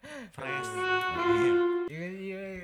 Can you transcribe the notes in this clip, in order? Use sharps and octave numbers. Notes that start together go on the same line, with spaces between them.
F#4
F#4
F4